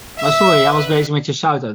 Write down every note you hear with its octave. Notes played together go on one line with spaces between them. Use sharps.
E5
B4